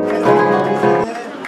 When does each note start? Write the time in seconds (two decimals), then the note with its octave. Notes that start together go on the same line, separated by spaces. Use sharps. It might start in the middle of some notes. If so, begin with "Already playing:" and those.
Already playing: G#2 F#3 B3 D#4
0.25 C#3 F3 G#3 B4
0.39 G#4
0.53 F#4
0.68 G#4
0.82 C#3 F3 B3